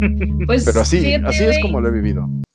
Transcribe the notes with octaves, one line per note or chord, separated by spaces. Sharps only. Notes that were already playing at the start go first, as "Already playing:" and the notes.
Already playing: D2 G#3
D3
D2
G#3
D2
G#3
C#3